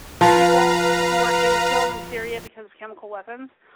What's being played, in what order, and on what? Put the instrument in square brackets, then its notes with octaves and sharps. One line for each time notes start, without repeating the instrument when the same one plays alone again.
[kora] F3 [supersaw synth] B4 F5 A#5